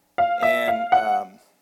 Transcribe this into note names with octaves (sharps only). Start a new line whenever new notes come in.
F5
E5
F5
F#5